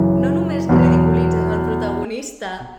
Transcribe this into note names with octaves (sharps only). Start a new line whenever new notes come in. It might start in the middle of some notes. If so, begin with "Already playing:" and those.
Already playing: F#2 C#3 E3
E2 B2 F#3